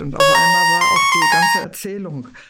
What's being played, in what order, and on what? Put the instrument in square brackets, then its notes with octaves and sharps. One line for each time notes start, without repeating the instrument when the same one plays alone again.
[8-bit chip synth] C#5
A#5
C6
C#6
C6
A#5
G#5
A#5